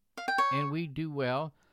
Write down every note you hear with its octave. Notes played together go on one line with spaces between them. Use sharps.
F5
G5
C#5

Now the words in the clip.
and we do well